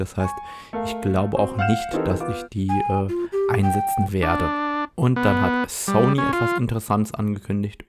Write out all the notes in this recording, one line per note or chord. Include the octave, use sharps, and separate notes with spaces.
G#5 C#6
A3 A#4 F5
C4 F#4
F5 F#5 F6 G6 E7
E3 C4 D#4 G4 A4 A#4
B3 F4 D6
G#5
F4
G4
G5
D4
B3
G3
C#4
F4